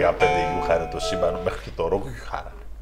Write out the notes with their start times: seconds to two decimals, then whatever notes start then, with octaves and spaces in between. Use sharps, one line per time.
0.21 D3 A4 C5
0.52 B3
1.02 A4 E5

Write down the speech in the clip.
15 γιούχαρε το σύμπαν μέχρι και το ρόκο γιούχάρα.